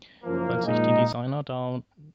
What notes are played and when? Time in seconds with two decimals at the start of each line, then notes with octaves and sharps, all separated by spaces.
0.24 F#1 F#2 F3 A#3
0.64 A#2 G#3 D#4